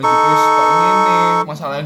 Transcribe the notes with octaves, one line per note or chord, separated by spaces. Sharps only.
D#4 A4 C#6